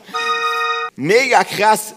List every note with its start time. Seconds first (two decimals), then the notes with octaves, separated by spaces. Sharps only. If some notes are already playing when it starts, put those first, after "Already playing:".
0.14 A#4 F#5 D#6 A#6